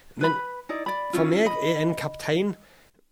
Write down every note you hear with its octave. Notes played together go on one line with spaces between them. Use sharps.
B4 B5
D#4 E4 D5
D5 B5
C#4 E4 F4
D#5 B5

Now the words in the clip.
men for meg er en kaptein